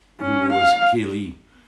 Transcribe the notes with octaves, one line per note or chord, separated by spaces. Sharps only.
C#4
F5